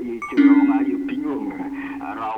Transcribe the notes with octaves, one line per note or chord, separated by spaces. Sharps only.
D6 C#7
C#4 D4